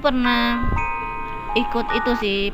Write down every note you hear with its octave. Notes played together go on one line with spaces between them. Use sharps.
C6 D#6 G6 B6
A#5 D#6 C#7 D#7
G#5
A5 D6 D#6 F#6 A#6